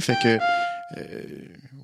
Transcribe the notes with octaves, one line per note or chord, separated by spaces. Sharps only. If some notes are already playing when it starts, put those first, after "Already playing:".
G5
F5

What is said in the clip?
Fait que,